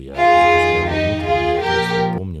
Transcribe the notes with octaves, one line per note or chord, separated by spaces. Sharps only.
F2 D#3 F4 G#4
D#4 G4
F4 G#4
A#2 F3 G4 A#4